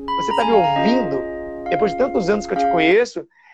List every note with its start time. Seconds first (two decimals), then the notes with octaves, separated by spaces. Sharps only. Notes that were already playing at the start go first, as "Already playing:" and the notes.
Already playing: C#4 G#4
0.08 B5
0.31 A#5
0.42 G#5
0.53 F5
0.64 A#5
0.76 C#4 F4 G#4 D#5
1.66 F5
2.56 C#4 G#4 F5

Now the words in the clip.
Você está me ouvindo, depois de tantos anos que eu te conheço,